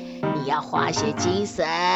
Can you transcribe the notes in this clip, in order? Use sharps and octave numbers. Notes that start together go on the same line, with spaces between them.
D#3 G3
A#2 C#3
G#2 C3
G2 A#2